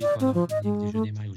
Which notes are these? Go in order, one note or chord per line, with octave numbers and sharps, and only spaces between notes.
D5
C4
F3
D#5
G#3
A3